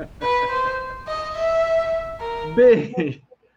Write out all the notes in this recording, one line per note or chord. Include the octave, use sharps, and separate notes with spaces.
B4
C5
D#5
E5
A#4